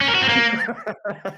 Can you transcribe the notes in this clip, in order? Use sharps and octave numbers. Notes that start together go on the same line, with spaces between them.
C#4
A#4
F#4
C4
A#3